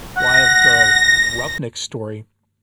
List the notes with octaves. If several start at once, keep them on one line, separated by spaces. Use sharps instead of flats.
F#5 A#6